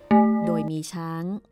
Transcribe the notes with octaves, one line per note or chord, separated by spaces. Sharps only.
A3